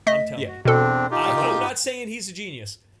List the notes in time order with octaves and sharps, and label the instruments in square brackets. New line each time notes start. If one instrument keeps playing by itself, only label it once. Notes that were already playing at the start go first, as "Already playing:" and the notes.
[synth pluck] A3 D#5 B6
[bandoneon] F#4
[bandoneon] E2 C4 D4 [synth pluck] B2 A4
[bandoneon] D#4 F4 G4